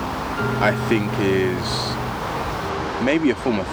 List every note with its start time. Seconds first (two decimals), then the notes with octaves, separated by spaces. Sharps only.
0.38 B2 A3 G#4 F6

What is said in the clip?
I think, is maybe a form of.